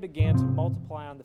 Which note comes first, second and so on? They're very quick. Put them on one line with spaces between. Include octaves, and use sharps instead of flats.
G#2 F3 C3 C4